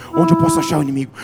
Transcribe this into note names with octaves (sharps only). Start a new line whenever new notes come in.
E4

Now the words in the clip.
Onde eu posso achar o inimigo?